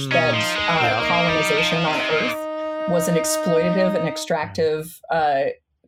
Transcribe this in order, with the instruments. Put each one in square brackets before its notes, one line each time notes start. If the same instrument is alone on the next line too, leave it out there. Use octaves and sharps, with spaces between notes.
[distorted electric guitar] C#4 [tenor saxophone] D#4
[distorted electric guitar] F3
G#3
C4
[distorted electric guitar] A#3 [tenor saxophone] D#4
[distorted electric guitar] G3
F3
[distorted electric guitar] C3 [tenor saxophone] D#4
[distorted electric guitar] A#2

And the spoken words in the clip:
mm, that uh, yep. colonization on Earth was an exploitative and extractive